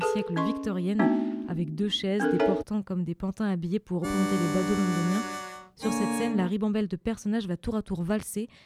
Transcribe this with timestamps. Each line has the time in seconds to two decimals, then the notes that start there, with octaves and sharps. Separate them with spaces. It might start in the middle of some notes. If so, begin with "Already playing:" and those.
0.01 G#4 A4 B4 A5
0.36 C#4 D#5 C6 C#6
0.99 A3 B3 C4 D4 D#4 F#4
2.20 C4 D4 A4 A#4
2.40 D#4 A4 A#4 C#5 E5 G#5
4.04 G2 F#3 D5 F#5
5.83 D3 A#3 C#5 G#5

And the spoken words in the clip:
siècle victorienne, avec deux chaises, des portants comme des pantins habillés pour représenter les badauds londoniens. Sur cette scène, la ribambelle de personnages va tour à tour valser,